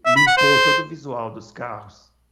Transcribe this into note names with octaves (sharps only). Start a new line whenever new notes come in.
E5
B5
F#5
C5